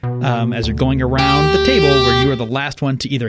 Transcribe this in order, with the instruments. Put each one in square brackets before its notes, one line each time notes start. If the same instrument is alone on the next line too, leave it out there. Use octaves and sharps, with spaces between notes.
[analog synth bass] B2
D2
[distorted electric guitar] G4